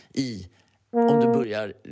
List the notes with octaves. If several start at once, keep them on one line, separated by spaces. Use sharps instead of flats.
A#3